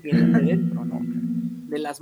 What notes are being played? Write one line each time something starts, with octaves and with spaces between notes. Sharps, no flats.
E3 F3 A#3 B3